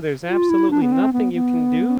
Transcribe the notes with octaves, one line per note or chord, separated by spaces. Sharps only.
F4
E4
D4
B3
C4
B3
B3